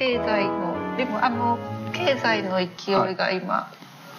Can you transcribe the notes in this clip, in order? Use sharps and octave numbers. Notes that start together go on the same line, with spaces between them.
E2 C#3 G#3 B3 E4
F#2 D3 G#3 D4
G#2 G#3 C#4 G#4
A2
B2 F#3 C#4 E4 A4
E3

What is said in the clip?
経済のでもあの経済の勢いが今、こう